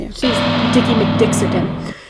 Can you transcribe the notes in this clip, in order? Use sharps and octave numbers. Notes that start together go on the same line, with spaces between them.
E2 G#2 C#3 G#3 B3 D5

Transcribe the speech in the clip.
new? She's Dickie McDixerton.